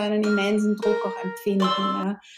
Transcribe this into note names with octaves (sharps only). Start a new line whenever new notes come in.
F6
A#4
D5 C6 E6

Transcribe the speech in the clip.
einen immensen Druck auch empfinden. Ja.